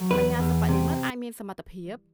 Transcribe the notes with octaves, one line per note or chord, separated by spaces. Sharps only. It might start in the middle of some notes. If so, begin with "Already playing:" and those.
Already playing: F#3
E2 B4
E2
C3